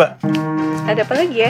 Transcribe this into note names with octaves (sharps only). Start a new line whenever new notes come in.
D#3